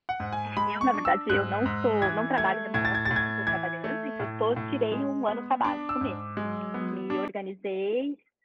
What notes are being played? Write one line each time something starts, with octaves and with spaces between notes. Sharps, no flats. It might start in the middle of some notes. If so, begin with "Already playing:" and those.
F#5
G#2
G#5
G#3 B5
C#6
D4
E6
G#2 F#6
G#2
E3 G#6
A3 G#6
A2 G#6
A6
G#6
A6
A2
G#6
E3 G#6
A3
A2
A2
G#3
B3
D4 D6
E6
G#2
G#3
B3
D4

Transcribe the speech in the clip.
É, eu, na verdade, eu não sou, não trabalho remoto, não estou trabalhando, então eu tô, tirei um ano sabático mesmo. Hum. Me organizei